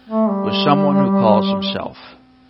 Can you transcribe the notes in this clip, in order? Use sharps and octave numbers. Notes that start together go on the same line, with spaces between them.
A3
G3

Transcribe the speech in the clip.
with someone who calls himself